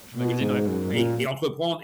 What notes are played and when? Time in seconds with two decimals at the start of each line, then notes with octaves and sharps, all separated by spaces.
0.14 B2
0.41 G#2
0.67 F#2
0.93 A#2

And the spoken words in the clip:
le magazine, et, ouais. Et, entreprendre.